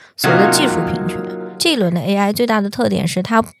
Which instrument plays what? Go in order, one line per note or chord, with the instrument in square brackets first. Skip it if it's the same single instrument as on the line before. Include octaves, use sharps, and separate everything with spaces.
[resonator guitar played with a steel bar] C3 D#3 F#3 A#3 F4